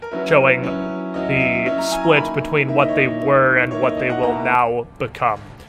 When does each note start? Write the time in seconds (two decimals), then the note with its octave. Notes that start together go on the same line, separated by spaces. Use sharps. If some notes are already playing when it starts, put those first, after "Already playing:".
0.02 A#4
0.11 F#3 C#4 E4 B4
0.62 F#3 C#4 E4
1.14 F#3 C#4 E4 D#5
1.40 E5
1.66 F#3 C#4 E4
1.78 A#5
1.92 G#5
2.04 A#5
2.16 D#3 A#3 E4 B5
2.68 D#3 A#3 E4 E5
2.79 D#5
2.89 C#5
2.99 D#5
3.20 D#3 A#3 E4
3.71 D#3 A#3 E4 C#5
3.84 D#5
3.97 D#5
4.10 F#5
4.22 B2 A#3 E4 A#5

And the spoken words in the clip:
showing the split between what they were and what they will now become.